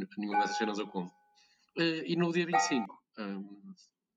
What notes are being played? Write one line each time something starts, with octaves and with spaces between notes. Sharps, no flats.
G#4 C5 G#5
B4 F5 G5 A5 D#6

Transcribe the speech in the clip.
nenhuma dessas cenas eu como. Uh, e no dia 25, um,